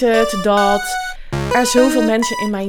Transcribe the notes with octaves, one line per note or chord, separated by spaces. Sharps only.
D5
F#5
C#2
B4
D#4
B5